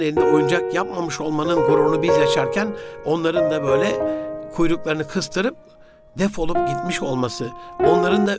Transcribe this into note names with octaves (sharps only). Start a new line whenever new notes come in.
F#4 A#4
C5
A#4
G#4 C5
A#4 C#5
C5 D#5
G#4 C5
D#4
F4
F#4
F4 G#4
F#4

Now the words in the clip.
elinde oyuncak yapmamış olmanın gururunu biz yaşarken onların da böyle kuyruklarını kıstırıp defolup gitmiş olması, onların da